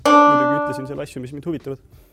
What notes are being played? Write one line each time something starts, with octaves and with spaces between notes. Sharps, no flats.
D4